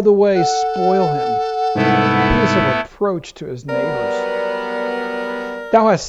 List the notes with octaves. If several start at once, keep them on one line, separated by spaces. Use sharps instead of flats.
A4 F#5
C2 G#2 A3 B3 E4
F#3 G3 B3 A#4 D5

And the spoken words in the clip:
the way spoil him. He is a reproach to his neighbors. Thou hast